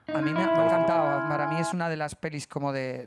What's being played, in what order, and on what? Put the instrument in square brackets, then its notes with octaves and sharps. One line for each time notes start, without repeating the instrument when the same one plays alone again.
[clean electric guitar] D#4
[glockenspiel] C6 F6 G#6
[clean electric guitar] E4
[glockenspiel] G#5
C6 F6 G#6
G#5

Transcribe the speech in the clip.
A mí me, ha- ¿Te me ha gusta encantado. Para mí es una de las pelis como de.